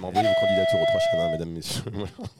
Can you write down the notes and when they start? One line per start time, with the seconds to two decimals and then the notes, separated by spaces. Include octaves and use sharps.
0.15 F#5
0.23 E5